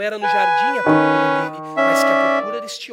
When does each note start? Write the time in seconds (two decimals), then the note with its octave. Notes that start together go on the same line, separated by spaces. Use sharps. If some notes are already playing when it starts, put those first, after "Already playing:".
0.23 B4 G#5
0.86 D#3 C#4
1.77 C#4 D5 E5